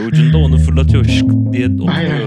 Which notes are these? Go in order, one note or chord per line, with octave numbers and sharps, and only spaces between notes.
D#3
D#2
D#2
D#2
A2
C4
A2
C4
G2
F3